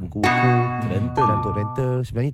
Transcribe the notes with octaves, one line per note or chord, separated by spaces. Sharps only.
B2 F#4
A5 D6